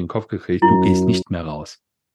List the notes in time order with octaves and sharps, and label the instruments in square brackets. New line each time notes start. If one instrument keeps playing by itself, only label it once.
[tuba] F#2 [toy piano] E4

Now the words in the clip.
den Kopf gekriegt, du gehst nicht mehr raus.